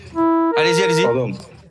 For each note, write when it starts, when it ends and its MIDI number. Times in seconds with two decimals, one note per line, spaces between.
0.15 0.49 64
0.52 1.13 70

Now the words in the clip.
allez-y, allez-y. Pardon.